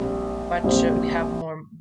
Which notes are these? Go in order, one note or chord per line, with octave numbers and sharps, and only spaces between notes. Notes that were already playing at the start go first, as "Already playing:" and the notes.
Already playing: A#1 A#2 G3 C4
A#1 A#2 G3 C4